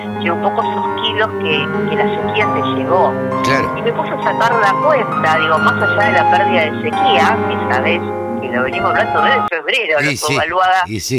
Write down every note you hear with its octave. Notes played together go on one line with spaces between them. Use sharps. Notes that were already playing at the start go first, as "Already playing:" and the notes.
Already playing: G#2 G#3 G#5
G#3
G#2
G3 A#5
G2
G2
G3
D#3
G#3
G#3
G#2
C3 D6
C3
G3
C3
F2 C6
D#3
G#3
G#3
C3 A#5
D#3
C6
C3
D6
D#3
G#2 D#6
G#2 F6
G#2 F6
F3 F6
A#2 G#5
G#3
A#2
A#2
G2 G5
G#3
G2
F3
G#3
F3
A#2
A#2
G#2 F5
G#2 G#5
G#2 D#6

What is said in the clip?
que un poco esos kilos que, que la sequía te llegó Claro. y me puse a sacar la cuenta, digo, más allá de la pérdida de sequía, que sabes que lo venimos hablando desde febrero, Y la sí, evaluada sí.